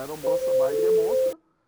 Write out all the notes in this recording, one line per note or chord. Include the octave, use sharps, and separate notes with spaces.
C5
C5
A4
C5